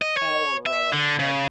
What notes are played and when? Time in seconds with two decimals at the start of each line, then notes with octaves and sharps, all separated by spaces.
0.02 D#5
0.17 C#5
0.66 E5
0.93 D3
1.19 C#3